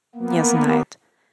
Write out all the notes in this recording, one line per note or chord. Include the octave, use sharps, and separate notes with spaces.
A#3 B3